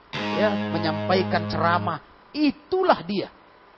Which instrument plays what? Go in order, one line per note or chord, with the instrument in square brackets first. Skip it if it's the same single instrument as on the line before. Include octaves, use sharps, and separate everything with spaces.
[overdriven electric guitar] D2 G#2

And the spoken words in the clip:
ya, menyampaikan ceramah, itulah dia.